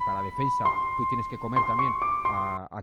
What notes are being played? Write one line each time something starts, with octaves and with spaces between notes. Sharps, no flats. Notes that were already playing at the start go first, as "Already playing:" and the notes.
Already playing: B5
C6
C6
C#6
D6
C6